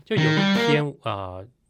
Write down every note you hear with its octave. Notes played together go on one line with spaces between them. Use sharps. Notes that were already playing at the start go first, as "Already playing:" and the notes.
D#3
G3
A#3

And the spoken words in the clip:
就有一天呃，